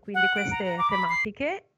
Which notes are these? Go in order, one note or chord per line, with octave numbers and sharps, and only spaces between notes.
F#5
D7
A#5
A#5
D6
B5
C7